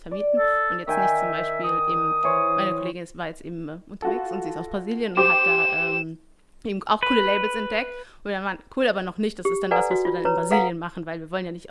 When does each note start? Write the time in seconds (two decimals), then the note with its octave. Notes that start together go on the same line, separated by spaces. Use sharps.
0.11 D5
0.39 A4
0.87 D#3 E5 G5 G#5
1.64 D#6
2.24 E3 C5 C#5
4.02 F4 F#4 A4
5.17 G4 C5 D6 E7
7.03 B4
9.45 G4
9.71 A4 B4 D5 F#5 G#5 A#5
9.91 F#4
10.05 F4
10.25 B4 C#5 A#5
10.51 A4 B4 F5 F#5 A#5